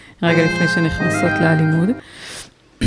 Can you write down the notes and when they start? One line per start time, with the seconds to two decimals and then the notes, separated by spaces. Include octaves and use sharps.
0.25 A#2 F3 G#3 C5
0.99 G#1 G#2 D#3 G3 D#5
1.14 F5
1.25 G5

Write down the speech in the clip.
רגע לפני שנכנסות ללימוד.